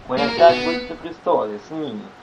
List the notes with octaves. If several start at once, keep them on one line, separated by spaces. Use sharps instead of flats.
A#3
A#4
F#4
B3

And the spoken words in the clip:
Моя часть быть на престоле с ними,